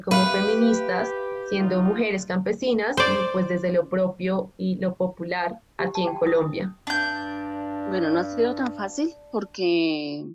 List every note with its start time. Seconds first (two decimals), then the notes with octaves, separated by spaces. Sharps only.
0.11 G4 B4 E5 F5 F#6
1.59 B3 D#4 F4
2.97 C5 D5
5.79 G4
5.95 A5
6.07 G5
6.27 D#6
6.87 G2 D4 G6